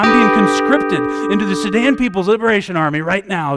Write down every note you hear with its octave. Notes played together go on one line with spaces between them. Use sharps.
D4 G4 A4 B4 D6 D#6 G6 A#6